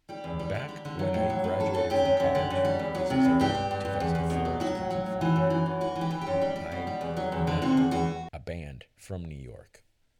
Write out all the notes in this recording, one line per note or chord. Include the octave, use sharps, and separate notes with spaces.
G3 G4
E2
G3
D3
G3
D3
F#3
A2
F#3
A2
F#3 A4
F#2 A4
F#2 G4
F#2
F#2
D3
F#2
G3
E2
F#3
C3
E2
G2 G4
G2
G2
G2
E2
E2
B2
F#3
F#3 F#4
A2
F#3
A2
E3
F#2
E3
F#2
E3 F#4
E3
G4
E3
G4
F#2
G3
G3
B2
G3
E2
F#3
E2
D3
C3 F#4
E2
E2 F#4